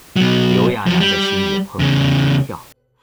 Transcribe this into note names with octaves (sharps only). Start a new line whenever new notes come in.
B2 F#3
F3 F#3
G3
E2 C#3